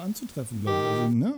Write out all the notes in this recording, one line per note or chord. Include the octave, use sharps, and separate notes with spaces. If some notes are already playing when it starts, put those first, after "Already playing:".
D#3 G4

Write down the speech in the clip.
anzutreffen, glaube ich. Also, ne?